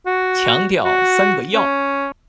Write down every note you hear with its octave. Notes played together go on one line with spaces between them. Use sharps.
F#4
F#4
C#4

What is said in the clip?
强调三个要：